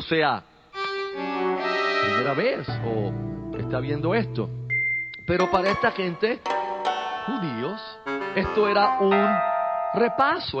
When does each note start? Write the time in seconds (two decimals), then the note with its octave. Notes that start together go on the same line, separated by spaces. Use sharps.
0.74 G4 D6
1.14 F#3 C#4 D4
1.57 D4 G4 D#5 E5
2.68 A#1 A#2 D3 G3 E4 F#5
3.54 B2 A4
4.70 C7
5.40 F4
5.66 C#5 C6 C#6
6.46 F#3 G3
6.85 A3 F#5
8.06 C#3
8.20 G3
8.43 F2
8.66 C6
8.82 C4 G5
9.11 E5 F5 G5 A5 A#5 D#6